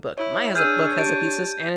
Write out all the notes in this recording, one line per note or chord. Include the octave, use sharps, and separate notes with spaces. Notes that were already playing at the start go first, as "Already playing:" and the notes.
E4 C#5
D4 G#4 C#5 E6 F6 G6 G#6 D#7
G4 A5 D7